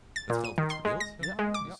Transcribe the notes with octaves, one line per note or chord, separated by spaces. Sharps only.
A6
A#2
D#7
D#3
C6
G#3
A#6
A6
G#3
D6